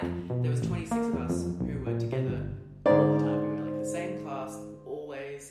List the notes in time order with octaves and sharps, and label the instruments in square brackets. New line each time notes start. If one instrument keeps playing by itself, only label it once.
[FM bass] F2
B2
A1
A#3
E2
F2
B1
A#2
C3
G1
[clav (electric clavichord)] G#2 [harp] D3 B3 G#4 [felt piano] C5 [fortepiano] D5